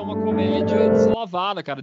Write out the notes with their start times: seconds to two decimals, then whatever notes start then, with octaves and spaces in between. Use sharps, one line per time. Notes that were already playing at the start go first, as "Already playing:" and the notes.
Already playing: G2
0.12 A3
0.31 G2
0.49 G2
0.61 D5
0.68 A3 C5
0.77 A#4
0.81 C5
0.88 C2
0.93 C5